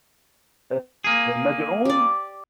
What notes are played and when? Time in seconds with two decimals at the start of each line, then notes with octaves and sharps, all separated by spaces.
1.04 A#3 G#4
1.85 G4 D5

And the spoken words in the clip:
آه، مدعوم